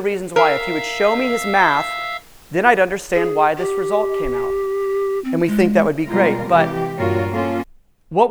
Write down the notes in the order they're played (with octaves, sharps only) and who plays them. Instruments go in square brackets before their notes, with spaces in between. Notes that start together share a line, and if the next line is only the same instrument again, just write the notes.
[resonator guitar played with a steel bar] A#4 [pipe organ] E5 F5 E6
[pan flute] G#4
G4
C4
G#3
[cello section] B2 G3 G#3 F4 A#4
C3 E3 G#3 G4
G2 A#2 F4 F#4 A#4 C#5
A#3 C#4 F4 A4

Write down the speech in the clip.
reasons why, if He would show me His math, then I'd understand why this result came out and we think that would be great. But what